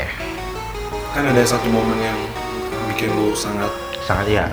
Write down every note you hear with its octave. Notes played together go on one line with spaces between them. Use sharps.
F#3 E4
F#4
A#3 A4
G#4
D#4 G#4
A2 G4
F#3
A#3
D#4 F#4
A2 G4
F3 G4
A#4
G#3
C#5
C4
C#3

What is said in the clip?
ya? Kan ada satu momen yang bikin lo sangat Sangat ya,